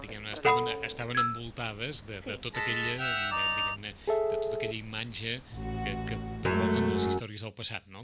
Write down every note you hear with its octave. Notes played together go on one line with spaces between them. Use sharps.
A4 F#5 B5 D#6
E6 G#6
G#3 A4 A5 A#6 B6
E5 F#5 G5 E6 F6
D#4 D5 F7
G#4 A4 E5
A1 F#4
F#2 G#3 A3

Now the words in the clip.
Diguem-ne, estaven, estaven envoltades de, de sí. tota aquella, eh, diguem-ne, de tota aquella imatge que, que provoquen les històries del passat, no?